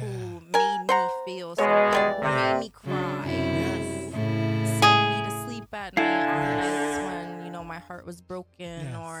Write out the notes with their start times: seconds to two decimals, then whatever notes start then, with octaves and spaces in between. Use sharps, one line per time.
0.54 A#4 G#5
0.89 C5 F#5 A#5
1.58 B2 G#3 C#5
1.93 E3 G3 D5
2.22 C3
2.84 C#3 F#3 D4
3.24 F#2 C3 E4
4.12 A2 C#3 E4
4.82 G#4
5.97 D3 E4 F5 G#5 A5